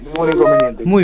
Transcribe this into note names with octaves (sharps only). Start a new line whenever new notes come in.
A#4
F4
D#5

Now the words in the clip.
ningún inconveniente. Muy